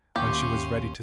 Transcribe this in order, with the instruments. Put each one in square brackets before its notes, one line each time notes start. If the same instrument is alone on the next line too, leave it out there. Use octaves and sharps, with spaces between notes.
[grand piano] D#2 [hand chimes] A#3 [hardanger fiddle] C#4 C6 [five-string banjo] G4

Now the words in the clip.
when she was ready to